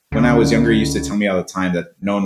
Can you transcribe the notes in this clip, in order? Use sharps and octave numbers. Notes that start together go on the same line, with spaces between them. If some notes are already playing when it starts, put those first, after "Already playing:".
C#2 D3 C#4